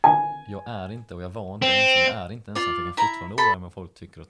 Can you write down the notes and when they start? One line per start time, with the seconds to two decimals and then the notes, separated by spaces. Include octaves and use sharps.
0.04 G#5
1.62 C4
2.55 F4 D5
2.97 E4 A#5
3.38 A4 B5